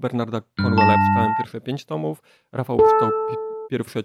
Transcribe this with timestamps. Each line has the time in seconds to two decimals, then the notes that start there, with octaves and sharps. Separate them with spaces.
0.59 G2 F6
0.78 A5 A#6
2.79 A4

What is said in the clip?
Bernarda Cornwella. Przeczytałem pierwsze pięć tomów, Rafał przeczytał pierwsze